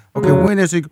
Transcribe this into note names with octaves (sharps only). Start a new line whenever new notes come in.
G#3
F1 C#3 F#3